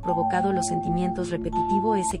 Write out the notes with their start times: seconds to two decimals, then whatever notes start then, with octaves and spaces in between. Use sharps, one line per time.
0.03 A5
0.08 A3 G5
0.32 A3
0.57 F4
0.81 A3
1.04 F4
1.29 A3
1.53 F4 A5
1.77 A3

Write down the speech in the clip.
provocado los sentimientos repetitivo ese